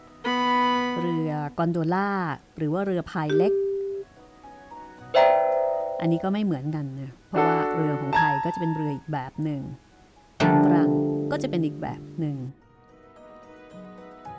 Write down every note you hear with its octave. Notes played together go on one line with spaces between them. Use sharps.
B3 B5
G4
B4 C5 D5 E5 G5 A#5
D4 F#4 A4
A5 A#5 G#6
D3 F3 G3 A3 A#3